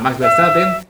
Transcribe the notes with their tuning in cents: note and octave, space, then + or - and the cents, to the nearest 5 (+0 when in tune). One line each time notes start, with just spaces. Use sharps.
E5 +30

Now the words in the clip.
Max Verstappen,